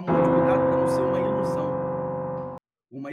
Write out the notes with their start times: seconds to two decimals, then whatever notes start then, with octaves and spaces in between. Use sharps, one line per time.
0.07 F#1 B1 E2 E3 C4